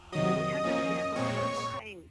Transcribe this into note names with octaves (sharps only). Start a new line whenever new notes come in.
C3 D#3 F#3 D#5 D#6
F3 A#3 C#4
A#2 G#3 C4 C#5 C#6